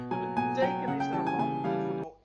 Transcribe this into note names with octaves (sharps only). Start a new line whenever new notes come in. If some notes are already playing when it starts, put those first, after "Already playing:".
Already playing: B2
F#3 G#5
B2 G#5
F#3 G5
C#3 F#5
G5
E3 G3 A5
G#5
C#3 G#5
E3 G3 F5